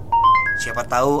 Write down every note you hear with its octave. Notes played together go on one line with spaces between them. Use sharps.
A#5
C6
C7
G#6